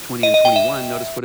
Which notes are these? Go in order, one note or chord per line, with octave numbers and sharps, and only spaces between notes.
D#5
D#5
G5
E5